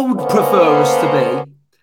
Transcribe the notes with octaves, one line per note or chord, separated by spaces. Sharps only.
D3 A#3 B3 C#4 C5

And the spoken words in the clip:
would prefer us to be